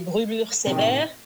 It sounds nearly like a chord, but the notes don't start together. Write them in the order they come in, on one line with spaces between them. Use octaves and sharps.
C3 D#3 A2